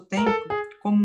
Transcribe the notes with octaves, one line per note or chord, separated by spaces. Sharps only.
A#4
A4
G#4